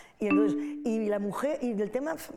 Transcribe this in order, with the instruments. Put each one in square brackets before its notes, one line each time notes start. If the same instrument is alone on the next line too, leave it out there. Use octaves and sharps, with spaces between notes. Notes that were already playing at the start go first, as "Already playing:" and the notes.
[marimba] D4